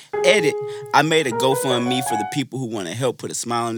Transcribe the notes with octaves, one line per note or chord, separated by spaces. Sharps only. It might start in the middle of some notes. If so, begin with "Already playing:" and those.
G#4
A#4
B4
C#5
F#5
F5
G#5
F#5